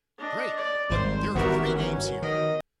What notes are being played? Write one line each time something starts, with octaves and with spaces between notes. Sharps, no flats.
D4 D#5
D5
G#1 G3 C5
G1 D#3 E3 B3 F#4 G4 A#4 E5
C#4
D#3 D#5